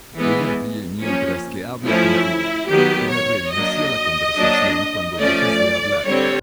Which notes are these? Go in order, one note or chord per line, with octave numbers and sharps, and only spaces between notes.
E3 G#3 B3
F3 A#3 C#4
F3 A3 C#4 E4
D#3 F#3 B3 G4
C#5
F#3 A#3 D4 D#5
F#3 A#3 D4
F3 A3 C#4 D5
D3 G3 C4 C#5